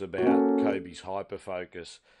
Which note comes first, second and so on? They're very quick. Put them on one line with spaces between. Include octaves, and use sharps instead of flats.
F#4 A#3 C#4 A4